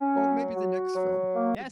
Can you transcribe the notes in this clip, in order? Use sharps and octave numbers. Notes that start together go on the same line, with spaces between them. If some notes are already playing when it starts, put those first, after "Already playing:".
Already playing: C#4
F#3
F#4
F#3
A#3